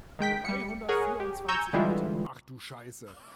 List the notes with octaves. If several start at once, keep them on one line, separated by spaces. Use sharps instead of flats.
D#3 G#3 G5 B6
G3 C#7
G#4 A#4 C#5 F#5 G#5
G4
G#5 A#5 C#6 E6 G6
D3 E3 G3 G#3 E4 F4